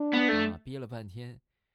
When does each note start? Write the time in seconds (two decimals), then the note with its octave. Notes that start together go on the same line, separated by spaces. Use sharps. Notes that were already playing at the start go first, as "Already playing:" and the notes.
Already playing: D4
0.14 B3
0.29 A3